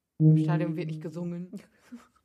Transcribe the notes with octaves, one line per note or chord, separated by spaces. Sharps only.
D#3